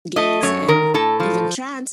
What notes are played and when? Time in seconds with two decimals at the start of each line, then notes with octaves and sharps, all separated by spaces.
0.16 A3 D#5
0.43 F#2 C#5
0.68 D#3 A#4
0.94 A2 A4
1.20 F3